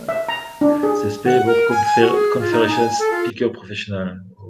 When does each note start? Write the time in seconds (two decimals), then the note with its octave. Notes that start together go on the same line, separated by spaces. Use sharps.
0.09 E5
0.29 A#5
0.61 D4
0.83 G#4
1.25 F#5
1.46 A#4
1.70 G#5
1.84 G#5
2.01 F#4
2.13 G#4
2.39 F4
2.52 D#4
2.71 G#5
2.99 A4
3.11 F4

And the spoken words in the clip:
Euh, CSP pour Confederation Speaker Professional.